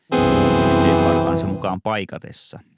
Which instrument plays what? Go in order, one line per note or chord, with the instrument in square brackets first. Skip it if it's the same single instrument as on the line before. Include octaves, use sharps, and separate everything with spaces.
[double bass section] C2 F#2 [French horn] E3 [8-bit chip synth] B3 G#4 [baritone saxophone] C4